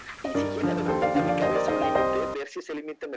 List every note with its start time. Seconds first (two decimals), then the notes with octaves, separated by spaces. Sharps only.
0.25 D#5
0.34 G2 A#4 D5
0.62 D3 F3
0.88 D#2 A4 C5
1.02 D5 F5
1.14 D3 F3 D5 F5
1.28 D5 F5
1.42 D#2 C5 D#5
1.55 A#4 D5
1.68 D#3 C5 D#5
1.82 D#5 G5
1.95 C2 C5 D#5